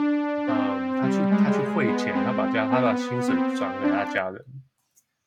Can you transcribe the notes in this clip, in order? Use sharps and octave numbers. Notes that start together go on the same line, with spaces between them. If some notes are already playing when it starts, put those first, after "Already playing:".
Already playing: D4
C4
G3
G#3
B3
C4
B3
C4
D4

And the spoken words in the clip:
呃，他去他去汇钱，他把家他把薪水转给他家人，